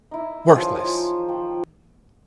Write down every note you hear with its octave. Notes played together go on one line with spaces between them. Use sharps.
D#4 E4
F3 G#4 C5 C#5
F3 G5